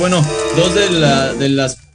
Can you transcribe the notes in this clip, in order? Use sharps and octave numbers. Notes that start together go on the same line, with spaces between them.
E4 F4 A4 D5 D#5 D#6
E3 F3 A3 A#3 D4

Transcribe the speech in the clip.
Bueno, dos de, la, de las,